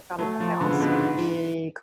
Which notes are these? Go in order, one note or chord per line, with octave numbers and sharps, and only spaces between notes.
F#3 A3
F3
D3 B3
C#3
B2
G#2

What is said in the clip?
faire des conférences. Et